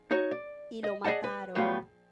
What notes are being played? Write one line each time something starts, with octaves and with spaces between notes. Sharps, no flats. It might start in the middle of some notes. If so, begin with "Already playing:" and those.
D#4 F#4 C#5
D5
D#5
G#4 D5 D#5 F#5 A5
B4
A2 F#3 G3 A3 B3 F4